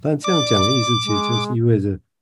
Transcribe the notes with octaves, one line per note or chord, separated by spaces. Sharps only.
D5 D6
G#3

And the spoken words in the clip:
但这样讲的意思，其实就是意味着。